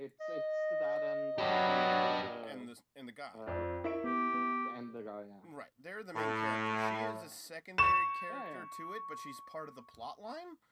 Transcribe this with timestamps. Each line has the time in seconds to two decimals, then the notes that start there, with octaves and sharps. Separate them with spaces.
0.21 D#5
1.38 F#3 B3 D4 G4 B4
3.46 F2 C4 D5
3.84 E4 A#4 E5 C#6 D7
4.04 B3 G4
4.34 B3
6.16 A2
7.78 C#6 E7